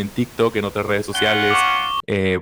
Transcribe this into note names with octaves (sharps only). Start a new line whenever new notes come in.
C#4 F4 F#5 G7
C#6 D6